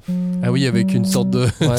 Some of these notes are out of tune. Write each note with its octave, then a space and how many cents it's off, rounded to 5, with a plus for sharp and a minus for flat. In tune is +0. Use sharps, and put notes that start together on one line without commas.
F#3 -45
F#3 +45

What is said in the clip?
Ah oui, avec une sorte de, Ouais.